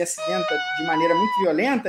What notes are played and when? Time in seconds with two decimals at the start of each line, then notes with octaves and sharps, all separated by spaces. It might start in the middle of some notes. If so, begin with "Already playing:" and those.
0.19 D#5
0.48 F#5
0.93 B5